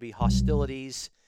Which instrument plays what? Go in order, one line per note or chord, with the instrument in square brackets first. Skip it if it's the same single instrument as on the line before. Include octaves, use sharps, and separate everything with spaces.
[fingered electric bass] B1 F#3 G3